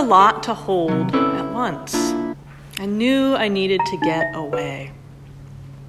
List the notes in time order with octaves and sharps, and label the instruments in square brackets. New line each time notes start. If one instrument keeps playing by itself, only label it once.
[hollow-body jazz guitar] A4
C3 F#3
C4 C#4 E4 A4 B4 D5
A#3 D4 E4 F4
[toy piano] A#5
D#4
E5
B4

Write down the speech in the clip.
lot to hold at once. I knew I needed to get away.